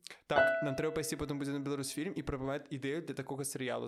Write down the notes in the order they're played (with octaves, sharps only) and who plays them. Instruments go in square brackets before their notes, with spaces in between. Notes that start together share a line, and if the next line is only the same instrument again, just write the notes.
[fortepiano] E5 F#6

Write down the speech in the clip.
так нам трэба пайсці потым будзе на беларус фільм і прабываць ідэю для такога серыялу